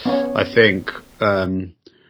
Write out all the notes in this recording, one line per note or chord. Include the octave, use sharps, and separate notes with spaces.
B3 C#4 C#5